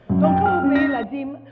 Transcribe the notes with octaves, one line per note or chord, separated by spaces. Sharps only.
F#2
G5
F6
C#4
A#6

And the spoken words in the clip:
Donc quand vous payez la dîme,